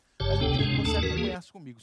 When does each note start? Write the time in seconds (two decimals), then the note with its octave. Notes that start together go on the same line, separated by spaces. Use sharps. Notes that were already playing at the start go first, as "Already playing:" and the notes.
0.20 G1 G2 C#3 G4 C#5 A5
0.41 D2 C3 B3 D4 A4 G5
0.59 G#2 C3 G#3 C#4 D4
0.85 D#2 A3 D4 A4 A5
1.03 E3 F#4 A#4
1.18 A#3 G#4